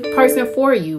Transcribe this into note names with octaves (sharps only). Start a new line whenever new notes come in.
D4 A4 D5
D4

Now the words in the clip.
person for you,